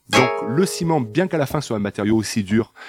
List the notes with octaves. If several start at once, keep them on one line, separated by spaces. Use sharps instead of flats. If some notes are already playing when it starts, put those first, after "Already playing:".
G#4 A#4 C#5 E5 G#5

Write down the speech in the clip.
Donc le ciment, bien qu'à la fin soit un matériau aussi dur,